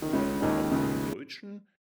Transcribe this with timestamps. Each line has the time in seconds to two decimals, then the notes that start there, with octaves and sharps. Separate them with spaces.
0.02 D#3
0.13 C#2 C#3
0.42 D#2 D#3
0.71 C#2 C#3